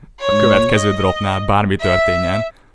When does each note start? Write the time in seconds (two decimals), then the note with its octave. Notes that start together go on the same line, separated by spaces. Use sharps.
0.20 C#5
0.73 D#5
1.80 E5